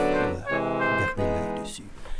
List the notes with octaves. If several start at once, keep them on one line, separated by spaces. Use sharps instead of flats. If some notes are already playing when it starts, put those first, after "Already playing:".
Already playing: F#2 D3 F#3 B3 D4
C5
C3 E3 G#3 C#5
C5
E3 G#3 B3 D#4